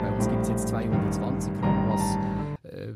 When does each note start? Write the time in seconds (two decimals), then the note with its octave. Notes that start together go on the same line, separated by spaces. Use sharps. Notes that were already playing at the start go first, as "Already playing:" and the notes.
Already playing: A#1 A2 G3 A5
0.19 A#1 A2 G3
0.91 A1 G2 D#3 G3
1.63 A1 G2 D#3 G3 A#5
1.91 A#5
2.00 A5
2.39 D3